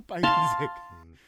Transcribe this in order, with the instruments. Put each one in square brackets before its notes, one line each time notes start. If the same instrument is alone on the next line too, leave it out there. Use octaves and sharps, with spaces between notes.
[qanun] F5 A5 C6